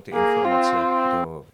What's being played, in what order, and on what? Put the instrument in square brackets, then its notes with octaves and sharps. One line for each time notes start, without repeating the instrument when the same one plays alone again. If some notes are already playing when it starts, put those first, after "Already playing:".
[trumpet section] A#3 [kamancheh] G#4
[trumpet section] C4 [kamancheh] F4